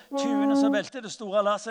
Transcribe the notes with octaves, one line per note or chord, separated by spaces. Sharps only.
C#4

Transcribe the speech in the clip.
tuene som velter det store lasset.